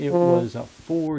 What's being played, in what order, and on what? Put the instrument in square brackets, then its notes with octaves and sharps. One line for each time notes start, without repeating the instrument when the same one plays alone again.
[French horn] F3